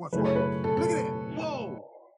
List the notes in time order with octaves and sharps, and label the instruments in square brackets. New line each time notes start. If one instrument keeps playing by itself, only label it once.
[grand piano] F#2 C#3 A3 E4 A4 [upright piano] B4
[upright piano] C#5
B4
A4
A4